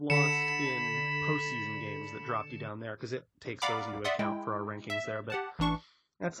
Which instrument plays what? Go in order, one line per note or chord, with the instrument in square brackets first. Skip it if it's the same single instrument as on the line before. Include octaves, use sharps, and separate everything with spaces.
[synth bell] D3 A4 [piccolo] B5 [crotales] C#7 E7
[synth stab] D5 F5 F#5 A#5 B5 D6
D5 E5 F#5 C6 D#6
G#3 E4 G5
E5
G4 F#5 A5
A1 E3 D4 C#6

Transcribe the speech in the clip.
lost in postseason games that dropped you down there because it takes those into account for our rankings there. But that's